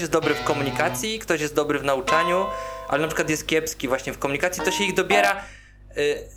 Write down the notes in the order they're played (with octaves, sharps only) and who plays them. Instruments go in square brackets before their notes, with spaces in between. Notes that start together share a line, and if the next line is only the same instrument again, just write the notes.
[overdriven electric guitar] B2
[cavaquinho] B4 C5 E5
[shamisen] D#4 A#4
[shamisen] C4 D#4 [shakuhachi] F5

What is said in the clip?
jest dobry w komunikacji, ktoś jest dobry w nauczaniu, ale na przykład jest kiepski właśnie w komunikacji, to się ich dobiera e,